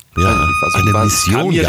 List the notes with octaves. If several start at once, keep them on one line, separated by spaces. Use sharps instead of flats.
D#6